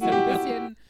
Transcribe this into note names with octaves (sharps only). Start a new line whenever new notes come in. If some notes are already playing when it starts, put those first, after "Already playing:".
Already playing: E4 F#4
G4